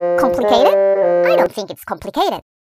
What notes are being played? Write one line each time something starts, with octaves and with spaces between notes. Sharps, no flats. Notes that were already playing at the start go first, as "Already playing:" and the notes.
Already playing: F3
G#3
G3
G3
F3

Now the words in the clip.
Complicated? I don't think it's complicated.